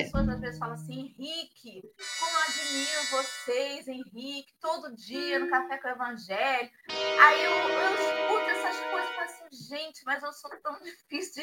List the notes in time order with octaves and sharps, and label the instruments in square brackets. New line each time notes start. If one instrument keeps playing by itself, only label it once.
[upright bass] D#3 D#4
[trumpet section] C#5 D5 E5 F#5 A5 B5
[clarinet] F4
[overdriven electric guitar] D#4 [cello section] E4 G4 D#5 [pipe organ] A#4 B4 F#5